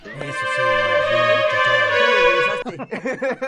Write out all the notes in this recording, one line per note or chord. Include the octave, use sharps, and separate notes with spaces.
C5 D5
C#5 D#5
C5 D5
B4 C#5